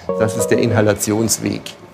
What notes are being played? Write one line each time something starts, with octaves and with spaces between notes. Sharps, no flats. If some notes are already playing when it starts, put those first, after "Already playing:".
Already playing: F2
F#3 A#4 C#5
B4 D#5
B3